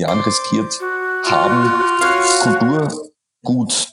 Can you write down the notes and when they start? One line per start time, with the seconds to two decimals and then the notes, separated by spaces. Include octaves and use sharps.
0.08 C5 D5
0.80 F#4
1.27 F4
2.01 F#4 C#5 F5